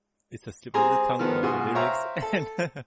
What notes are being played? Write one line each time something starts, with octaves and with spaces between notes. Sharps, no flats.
G3 C4 G#4 G#5 A#5 C6
D#3 F3 B3 A4
G#2 B2 F4 G#4 C6
C5 C#5 E5 F5 G5 A#5
A4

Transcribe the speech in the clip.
it's a slip of the tongue or the lyrics. And